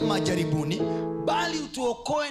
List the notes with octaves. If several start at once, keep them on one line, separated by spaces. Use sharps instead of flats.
D#3 A3 D#4
E3 A3 E4 G#4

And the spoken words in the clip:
majaribuni bali utuokoe